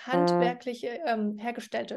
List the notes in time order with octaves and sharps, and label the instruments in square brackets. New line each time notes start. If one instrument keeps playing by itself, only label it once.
[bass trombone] F3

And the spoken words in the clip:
handwerklich ähm, hergestellte